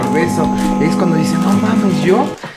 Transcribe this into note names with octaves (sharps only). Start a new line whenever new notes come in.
G3 B3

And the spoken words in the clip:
el beso. Y es cuando dice, no mames, yo.